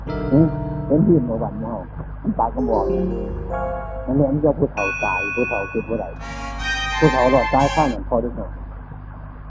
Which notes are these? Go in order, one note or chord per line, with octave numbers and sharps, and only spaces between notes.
B1 D3 D#4 A#4 E5
G#4
D#4 F4 G4 C5 C#5
F#3 A3
A#4
D#2
C5 E5 F5 G#5 C#6 F6
C#6 F#6 D#7 E7
A#3 C#4
G5 D#6 G6 A#6
A5 C6
C#5 G5 G#5